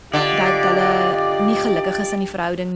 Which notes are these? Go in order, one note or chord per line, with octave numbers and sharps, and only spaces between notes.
D3 F4 G4 D5 D#5